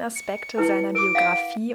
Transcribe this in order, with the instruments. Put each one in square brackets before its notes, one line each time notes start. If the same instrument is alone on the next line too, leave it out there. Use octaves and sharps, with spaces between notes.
[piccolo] C#7
[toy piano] E4 B4 A5
[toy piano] A#4 D6 [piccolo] D7
[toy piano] F5 F#5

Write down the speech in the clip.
Aspekte seiner Biografie